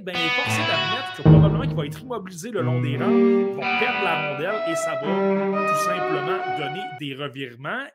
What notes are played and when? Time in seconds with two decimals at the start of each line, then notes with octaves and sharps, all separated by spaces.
0.15 B3
0.46 A2
0.61 E4
0.74 F#4
1.26 G#1 E2 A2 D#3
2.59 B2
2.96 G3 A#3
3.62 G3 B3 F#5
4.48 E5
5.04 G3
5.55 D#5
5.96 F#4
6.43 F#5